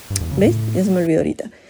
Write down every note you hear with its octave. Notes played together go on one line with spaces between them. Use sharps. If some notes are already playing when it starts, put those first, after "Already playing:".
G2
E2
C#3
A2